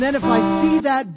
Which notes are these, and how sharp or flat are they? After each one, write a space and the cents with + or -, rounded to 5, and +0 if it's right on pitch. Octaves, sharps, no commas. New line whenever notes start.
G3 +0 E4 -35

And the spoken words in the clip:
then if I see that